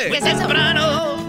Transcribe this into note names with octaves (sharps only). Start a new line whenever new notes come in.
C#2 C#3 F#3 A3 G#5
F#2 D3 A3